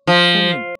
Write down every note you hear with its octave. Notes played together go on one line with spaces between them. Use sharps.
F3